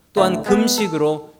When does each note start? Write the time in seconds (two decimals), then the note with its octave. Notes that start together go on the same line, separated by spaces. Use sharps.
0.17 D2 A2 A3
0.46 G#3 B3
0.78 A4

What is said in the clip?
또한 금식으로